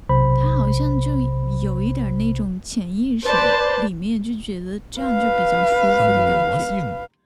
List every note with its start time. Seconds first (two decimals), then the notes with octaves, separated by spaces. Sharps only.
0.09 B1 C3 C5 B5
3.26 B4 C5 D5 A5
4.98 B4 F5